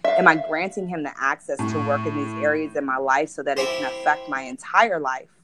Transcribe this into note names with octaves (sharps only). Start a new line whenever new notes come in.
E5 F5
A2
E4 G4 C5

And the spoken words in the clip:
Am I granting Him the access to work in these areas in my life so that it can affect my entire life?